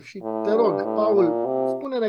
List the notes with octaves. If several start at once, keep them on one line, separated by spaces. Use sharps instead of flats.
A2
G2
A2
A#2
C3